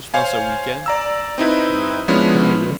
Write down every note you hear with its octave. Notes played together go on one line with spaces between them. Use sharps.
C5 C#5 F5 G#5
D5 A#5 E6
C4 D#4 E4 B4
F3 G#3 B3 C#4 D4 E4